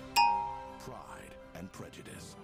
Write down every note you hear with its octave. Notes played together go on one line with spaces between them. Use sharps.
G#5 A#5 D#7